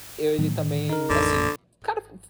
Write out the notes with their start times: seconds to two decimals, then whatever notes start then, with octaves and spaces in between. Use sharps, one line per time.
0.39 A2 D#3 F#3 B3
0.59 D#3
0.89 D#4 A#4
1.10 A1 F2 D3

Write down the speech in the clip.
eu, ele também, assim, cara,